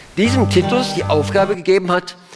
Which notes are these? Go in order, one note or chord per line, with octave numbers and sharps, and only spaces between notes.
G2
D#3 G3
G2
D#3 G3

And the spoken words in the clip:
diesem Titus die Aufgabe gegeben hat,